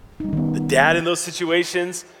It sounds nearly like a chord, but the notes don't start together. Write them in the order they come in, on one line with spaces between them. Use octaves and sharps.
D#4 G3 C#4 D#3 B3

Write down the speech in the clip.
the dad in those situations.